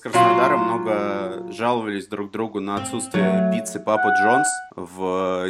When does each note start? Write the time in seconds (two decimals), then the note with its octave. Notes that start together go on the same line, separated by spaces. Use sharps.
0.13 A#2 F#3 F4
2.77 C4
3.14 F#3 A3
3.97 F#5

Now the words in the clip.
Краснодара, много жаловались друг другу на отсутствие пиццы Папа Джонс в